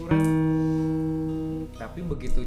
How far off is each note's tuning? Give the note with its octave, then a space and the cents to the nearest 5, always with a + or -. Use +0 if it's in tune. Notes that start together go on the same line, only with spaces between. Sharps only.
D#3 +35